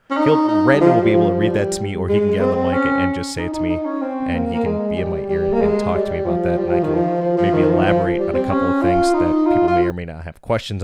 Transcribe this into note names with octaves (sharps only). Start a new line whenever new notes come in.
C#4
D#4
D#4
G3
F3
G3
F3
F3
G3
G#3
C4
C#4
D#4
D#4
D#4
C#4
C4
A#3
A#3
G#3
G3
G3
A#3
G#3
G3
F3
G3
F3
D#3
F3
F3
F3
D#3
F3
F3
G3
C4
C#4
F4
D#4
F4
F4